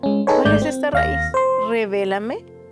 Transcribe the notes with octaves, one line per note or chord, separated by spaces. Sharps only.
G#3 C#4
D#4 G#4 A4 B4 C#5
G#1 G#3 A3 D5 G6
C4
D#2 F5 A#6
C5 C6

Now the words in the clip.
¿Cuál es esta raíz? Revélame.